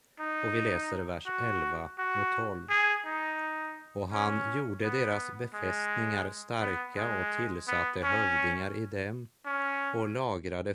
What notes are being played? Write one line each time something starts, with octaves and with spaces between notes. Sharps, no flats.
D#4
F#4
F#4
G#4
D#4
C#4
B3
G#3
B3
G#3
B3
C#4
C#4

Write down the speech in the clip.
Och vi läser vers 11 och 12. Och han gjorde deras befästningar starka och tillsatte hövdingar i dem och lagrade